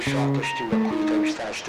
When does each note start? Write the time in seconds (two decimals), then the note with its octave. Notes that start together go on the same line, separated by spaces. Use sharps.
0.07 C#3
0.43 A#5
0.72 A3
0.91 D#4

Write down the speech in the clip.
شاه داشتیم و کودتا 28